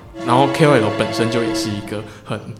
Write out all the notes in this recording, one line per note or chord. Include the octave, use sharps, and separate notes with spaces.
E4 C#5 F5 A5 B5 C#6